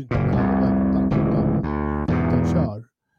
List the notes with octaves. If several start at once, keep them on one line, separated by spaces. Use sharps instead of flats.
F#1 A#2
C2 F2
D1 C#2 E3
D2
E2 G#2 B2